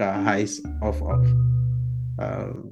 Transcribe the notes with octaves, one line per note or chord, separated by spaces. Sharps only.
D4
D2
B2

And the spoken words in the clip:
our eyes off of. Um,